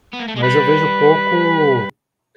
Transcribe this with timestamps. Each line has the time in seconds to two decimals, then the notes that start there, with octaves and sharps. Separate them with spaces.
0.13 B3
0.19 A#3
0.28 A3
0.36 G#3
0.43 G3 B4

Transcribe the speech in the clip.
mas eu vejo pouco.